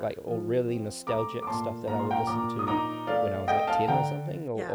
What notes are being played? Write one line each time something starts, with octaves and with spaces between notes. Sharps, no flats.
F3
C4
A3 A#5 D6
D6
A#2 A5 C6
A#2 A#5
C6
G5 A#5
A#2 A#5 D6
D#6
D#4 A#5 D6
A3 D5 F5
A3 D#5 G5
F5 A5
D3 G5 A#5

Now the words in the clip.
like all really nostalgic stuff that I would listen to when I was like 10 or something, or, Yeah.